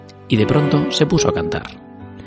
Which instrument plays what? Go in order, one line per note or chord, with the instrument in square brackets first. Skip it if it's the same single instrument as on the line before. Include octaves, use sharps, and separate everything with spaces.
[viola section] F#3 D4 F4 B4
[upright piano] G#4